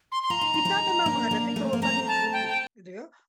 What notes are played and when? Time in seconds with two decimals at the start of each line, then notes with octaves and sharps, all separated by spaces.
0.12 C6
0.23 C6
0.30 F4 A#5
0.41 D#4
0.54 D4
0.65 C4 D#4
1.06 A#3 D4
1.31 A#3 D4
1.56 A3 C4
1.73 A#3
1.82 A3 C4 A#5
2.08 A5
2.33 G5
2.49 G5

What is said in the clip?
Kita memang menghadapi keruwetan yang berlebih, gitu ya